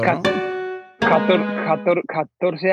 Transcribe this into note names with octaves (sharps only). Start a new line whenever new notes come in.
F#4 D5
G#3 A#3 B4